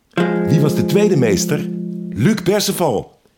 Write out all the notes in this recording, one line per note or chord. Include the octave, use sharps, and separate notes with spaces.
F3 G#3